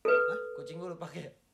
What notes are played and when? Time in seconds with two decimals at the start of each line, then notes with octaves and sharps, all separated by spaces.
0.05 A4 B4